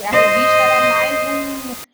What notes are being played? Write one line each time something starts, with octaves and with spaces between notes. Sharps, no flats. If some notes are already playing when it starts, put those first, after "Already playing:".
C5 D#5